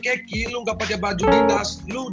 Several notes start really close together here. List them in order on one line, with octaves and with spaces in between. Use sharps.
A4 C#4 A#4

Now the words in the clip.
keki, lu nggak pakai baju dinas, lu